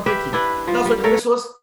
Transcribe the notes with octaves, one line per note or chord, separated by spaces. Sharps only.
G4 B4 E5
D4 E4 B4
F3
G3
A3 A4 A#4 C#5